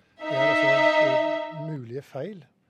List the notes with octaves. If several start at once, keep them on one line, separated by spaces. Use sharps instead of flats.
D#4 E5